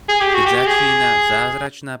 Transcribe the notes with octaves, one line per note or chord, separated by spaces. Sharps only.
G#4
G4
F#4
G4
G4
G#4